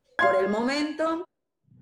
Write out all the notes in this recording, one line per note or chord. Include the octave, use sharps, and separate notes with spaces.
F5 C6 G#6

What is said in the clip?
por el momento,